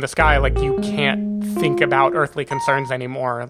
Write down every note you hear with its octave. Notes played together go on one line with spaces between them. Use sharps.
A1
G4
G#3
F4
A#5